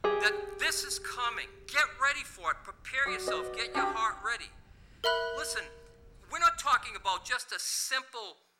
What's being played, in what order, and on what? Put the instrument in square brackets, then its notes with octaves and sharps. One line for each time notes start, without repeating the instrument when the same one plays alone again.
[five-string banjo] G4 G#4
[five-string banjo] F#3 [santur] F#4 D5
[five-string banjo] B4 D#5
[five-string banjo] C#4 F#4 G5 [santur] D4 G4
[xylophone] A#4 E5 B5 F#6